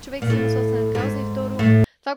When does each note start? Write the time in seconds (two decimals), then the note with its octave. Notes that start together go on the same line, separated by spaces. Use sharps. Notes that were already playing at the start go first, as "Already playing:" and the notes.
0.22 A#2
0.30 A2
0.95 G#2
1.59 A2